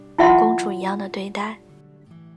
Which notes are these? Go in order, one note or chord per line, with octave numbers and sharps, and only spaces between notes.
E4 F4 E5 F#5 C6